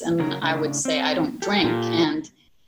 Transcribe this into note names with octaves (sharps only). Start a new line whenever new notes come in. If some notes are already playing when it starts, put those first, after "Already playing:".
C#3 F#3 A#4
A2 C#3 D4
C4
G4 A4
A#2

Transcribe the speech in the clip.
And i would say i don't drink. And